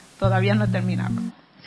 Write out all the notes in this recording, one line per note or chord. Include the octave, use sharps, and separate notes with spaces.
A#2
F#3
A#3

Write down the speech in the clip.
Todavía no he terminado.